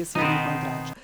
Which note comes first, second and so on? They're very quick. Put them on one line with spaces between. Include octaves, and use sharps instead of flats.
D#4 B3 C4 D#3 B2